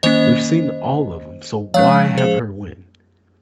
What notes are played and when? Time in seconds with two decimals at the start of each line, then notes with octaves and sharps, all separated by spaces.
0.03 D#3 A#3 C#4 C5 D#5
1.74 F3 G#3 C#4 C#5 F5
2.18 G#4 C5